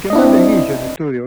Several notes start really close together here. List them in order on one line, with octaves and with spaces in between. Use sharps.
D#5 D4 E4 C4